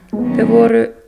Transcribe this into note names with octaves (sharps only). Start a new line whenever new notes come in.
G#3
D#2 D#3 F#3 B3 C#4